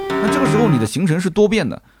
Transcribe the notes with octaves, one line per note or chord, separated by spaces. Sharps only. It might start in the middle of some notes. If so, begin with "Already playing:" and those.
Already playing: G4
F#2
F#2
D#3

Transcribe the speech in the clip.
那这个时候你的行程是多变的，